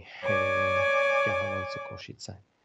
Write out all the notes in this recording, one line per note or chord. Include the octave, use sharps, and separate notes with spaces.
C#5 D5 G#5 D6